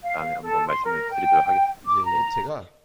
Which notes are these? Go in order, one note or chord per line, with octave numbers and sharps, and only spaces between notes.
F5
A4
C6
A#4
G5
D6
A#5